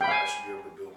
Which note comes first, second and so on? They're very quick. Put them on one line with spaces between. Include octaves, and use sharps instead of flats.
G5 B5 F5 G#5